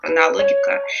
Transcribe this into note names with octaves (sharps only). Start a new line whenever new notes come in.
B4
C#5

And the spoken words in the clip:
Хронологика.